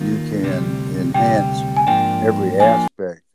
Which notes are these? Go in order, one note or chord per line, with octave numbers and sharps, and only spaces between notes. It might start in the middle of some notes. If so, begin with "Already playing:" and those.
Already playing: D#3 A#3 F4
D2 C3 G3
D2 C3 G3 G5
G#5
G#2 F3 A#3 D4 G5
F3 A#3 D4 G#5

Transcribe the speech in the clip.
you can enhance every aspect